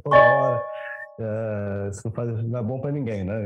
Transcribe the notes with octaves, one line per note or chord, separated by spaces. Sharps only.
D5 D#5 G#5 C#6